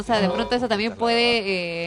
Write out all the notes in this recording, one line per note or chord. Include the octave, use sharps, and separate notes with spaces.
F#3
F3
C#3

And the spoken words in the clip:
O sea, de pronto eso también puede...